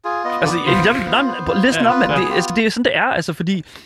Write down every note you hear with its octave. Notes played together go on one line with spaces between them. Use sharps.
F4 G#4
B3 D#5
B3 D5
F4 C5
F4
B3
B3
F4
F4
B3 B4
B3 G#4
F4 G4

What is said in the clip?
Altså, Okay. jeg, jeg, nej, listen Ja, up, mand. ja. Det, altså, det er sådan, det er, altså, fordi...